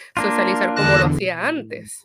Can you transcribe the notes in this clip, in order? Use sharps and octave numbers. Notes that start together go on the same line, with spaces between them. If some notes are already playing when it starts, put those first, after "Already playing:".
A#3 D4 F4
E2 D3 A5 F#6 A#6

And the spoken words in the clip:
socializar como lo hacía antes.